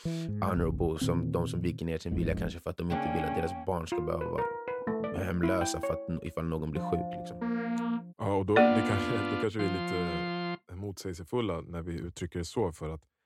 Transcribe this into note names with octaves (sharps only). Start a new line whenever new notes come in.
E3
G#2
F#1 C2
A#2 D#3 C4
E1 A1 F2 G#2
C#3 A#3 C#4 D4 G5
F4
B4
A#4
B4
A3
D5
E4
G5
C#5
F3 D4
A#3
A#3 B3 D4 F4 D5
F3 C6